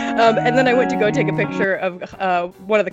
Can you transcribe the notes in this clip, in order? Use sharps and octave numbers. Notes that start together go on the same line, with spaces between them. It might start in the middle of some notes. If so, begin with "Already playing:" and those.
Already playing: A#3 C#4
E5
D#3 F#5
F#3 C#4
D#3
F#3 C#4